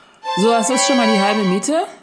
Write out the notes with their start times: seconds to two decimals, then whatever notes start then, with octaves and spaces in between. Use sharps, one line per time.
0.25 C5 A5
0.69 C#5 G5 B5 C#6